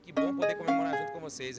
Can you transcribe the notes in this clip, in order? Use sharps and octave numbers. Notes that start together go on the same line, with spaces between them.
C#4 D#5
G#4 D#5
C#4 F5
G#4